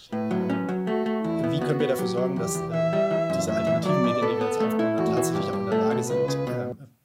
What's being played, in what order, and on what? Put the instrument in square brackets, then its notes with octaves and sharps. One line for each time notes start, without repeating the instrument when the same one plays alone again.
[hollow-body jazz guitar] A2 [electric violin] B4
[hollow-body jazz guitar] F#3
C#4
F#3
[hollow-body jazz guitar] A3 [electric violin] F#4
[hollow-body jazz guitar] A3
[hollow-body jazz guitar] E2 [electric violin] E4
[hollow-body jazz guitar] B3
[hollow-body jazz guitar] B3 [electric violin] F#4
[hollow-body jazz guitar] B3
[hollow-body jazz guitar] F#3 [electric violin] G4
[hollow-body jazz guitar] F#3
[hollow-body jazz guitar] E2 [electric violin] G4
[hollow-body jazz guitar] E2
[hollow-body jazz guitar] E3 [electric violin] E5
[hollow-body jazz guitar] G3
E3
F#2
[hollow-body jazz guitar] A2 [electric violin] E5
[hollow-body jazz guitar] E3
[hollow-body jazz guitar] F#3 [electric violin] D5
[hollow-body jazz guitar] B2
[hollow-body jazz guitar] B3 [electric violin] A4
[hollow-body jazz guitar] B3
A3
E4
[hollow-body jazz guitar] E2 [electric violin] F#4
[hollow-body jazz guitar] E3
[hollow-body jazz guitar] G2 [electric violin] G4
[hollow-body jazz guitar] G2
[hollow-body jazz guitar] A3 [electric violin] A4
[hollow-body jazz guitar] B2
[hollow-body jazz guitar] C#2 [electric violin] B4
[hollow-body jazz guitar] C#3
B2